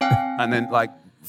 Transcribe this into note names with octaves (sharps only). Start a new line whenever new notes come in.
C4 C#5 F5 G5 G#5 F6